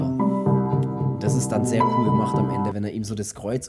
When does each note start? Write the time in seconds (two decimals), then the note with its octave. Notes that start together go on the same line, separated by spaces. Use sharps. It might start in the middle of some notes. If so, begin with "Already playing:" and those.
Already playing: C3
0.19 G3 B5
0.46 C2
0.73 C2
1.00 C2
1.27 C2
1.54 B2
1.80 A3 B5
2.07 C2
2.34 C2